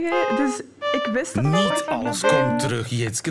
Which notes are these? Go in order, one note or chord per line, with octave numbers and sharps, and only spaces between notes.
G#4 C5
D5
G4
G#4 D5
D#4
D#4
D4
D4 C5